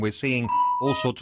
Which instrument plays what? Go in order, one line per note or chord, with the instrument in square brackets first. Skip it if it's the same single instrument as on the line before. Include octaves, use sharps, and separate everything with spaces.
[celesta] A#5 B5
[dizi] D#5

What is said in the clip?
we're seeing all sorts